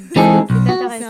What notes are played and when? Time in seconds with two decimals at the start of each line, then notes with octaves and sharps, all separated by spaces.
0.16 E3 G#3 C4 D#4 G#4 A4
0.50 B1
0.69 F#4